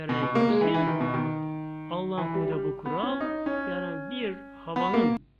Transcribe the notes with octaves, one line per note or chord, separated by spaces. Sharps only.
B2
B2
A#3
G#3
E3
E3
D#3
B2
D#3
E3
G3
G3
B3
C#4
D#4
C#4
B3
A#3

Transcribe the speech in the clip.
araya gelsin. Allah'ın koyduğu bu kural yani bir havanın